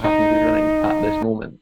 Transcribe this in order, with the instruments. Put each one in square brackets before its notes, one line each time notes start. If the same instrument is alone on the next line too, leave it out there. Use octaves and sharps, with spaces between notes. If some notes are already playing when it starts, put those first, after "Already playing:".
[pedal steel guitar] D#4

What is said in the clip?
happen to be running at this moment.